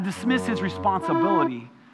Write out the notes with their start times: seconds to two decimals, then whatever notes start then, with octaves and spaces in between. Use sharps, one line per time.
0.13 F#2
1.01 E4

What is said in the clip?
dismiss his responsibility